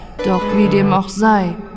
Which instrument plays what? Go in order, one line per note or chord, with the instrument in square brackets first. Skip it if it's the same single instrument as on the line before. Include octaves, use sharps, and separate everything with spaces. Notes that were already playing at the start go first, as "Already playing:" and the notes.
[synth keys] D4 B4
B4
G#3
A4
D3